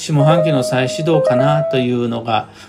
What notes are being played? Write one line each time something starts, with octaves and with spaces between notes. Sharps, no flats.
D#5
C5
D#5
C5
D#5
E5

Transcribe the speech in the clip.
半期の再始動かなというのが